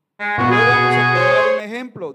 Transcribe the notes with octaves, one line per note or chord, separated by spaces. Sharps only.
G#3
A#2 B3 F#4
G#4
B2 F#4
G#4
C5 C#5